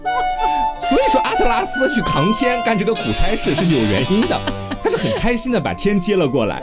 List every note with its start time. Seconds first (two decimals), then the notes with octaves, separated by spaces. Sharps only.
0.05 F#5
0.38 A5
0.82 F5
0.99 A5
1.34 F#5
1.73 F#6
2.02 C6
2.39 F5
2.97 G#4 F5
3.44 D#3 E4
3.71 D3 G3
3.93 G2 B5